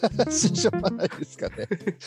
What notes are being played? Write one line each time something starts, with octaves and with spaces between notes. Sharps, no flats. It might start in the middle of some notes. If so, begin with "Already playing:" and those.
C#3 G#3
D#2 D#4
C#3 F3 G#3
G#2 F4
F3 G#3 F4
A#3